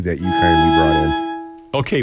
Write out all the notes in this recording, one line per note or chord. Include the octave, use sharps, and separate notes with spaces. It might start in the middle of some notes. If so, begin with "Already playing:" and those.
E4 G#5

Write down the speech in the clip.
that you kindly brought in. Okay,